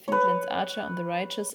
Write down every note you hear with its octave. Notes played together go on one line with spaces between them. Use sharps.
B4 C#5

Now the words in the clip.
finde Lance Archer und The Righteous